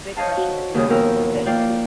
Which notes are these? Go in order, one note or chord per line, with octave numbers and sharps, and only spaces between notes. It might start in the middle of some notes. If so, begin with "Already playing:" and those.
C5 C#5 D#5 F5 A5
F#4
D#2 C#3 G3 G#4 D#6
D#2 B2 F3 A#4 G5 E6
A#3 F4 D5 F5 G5